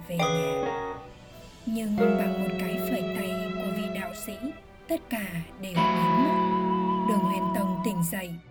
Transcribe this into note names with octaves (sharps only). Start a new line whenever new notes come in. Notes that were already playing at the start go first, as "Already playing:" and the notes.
C#3 B4 D5 G5 D#6
C#4 A#4
F#3 G#3 G#4 A#4 E5 F5
A2 F#3 A3 E4 B5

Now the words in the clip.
về nhà. Nhưng bằng một cái phẩy tay của vị đạo sĩ, tất cả đều biến mất. Đường huyền tông tỉnh dậy,